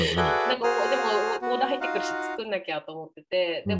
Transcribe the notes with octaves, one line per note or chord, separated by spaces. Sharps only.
F#4 G#4 A4 B4 D5 E5
F#4 G#4 C5 D#6 F6
B3 F#4
D#4 F4 F#4 F5 F#5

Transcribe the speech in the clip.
うんうん。なんかおでもオオーダー入ってくるし作んなきゃと思っててでうん。